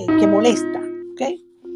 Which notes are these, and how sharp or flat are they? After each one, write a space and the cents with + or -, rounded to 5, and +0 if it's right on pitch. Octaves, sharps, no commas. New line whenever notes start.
D#4 +30